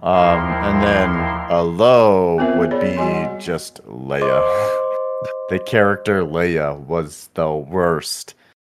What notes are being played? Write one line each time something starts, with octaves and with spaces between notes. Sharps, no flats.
D#2 F3 E4 A#4 C6
B3 C4 F4 A#4 C5 E5
G#4 C#5 D5 B5
G3 F#4 D#5 G#5 C6
D#5 F#5
C5 D#5 C6 D6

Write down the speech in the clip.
Um, and then a low would be just Leia. the character Leia was the worst.